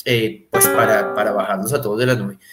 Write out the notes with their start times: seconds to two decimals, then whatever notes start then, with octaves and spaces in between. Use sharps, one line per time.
0.54 G4
0.64 C#4
0.74 B3
0.84 C#4